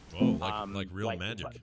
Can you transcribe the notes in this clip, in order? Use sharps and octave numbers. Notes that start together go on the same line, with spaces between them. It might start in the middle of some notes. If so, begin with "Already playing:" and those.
C3 F3 A3 C4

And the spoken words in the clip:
Oh, like Um, like real like, magic.